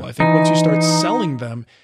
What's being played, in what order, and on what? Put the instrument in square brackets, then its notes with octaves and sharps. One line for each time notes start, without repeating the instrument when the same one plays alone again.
[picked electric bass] E3 [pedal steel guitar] D#4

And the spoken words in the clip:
Yeah. I think once you start selling them,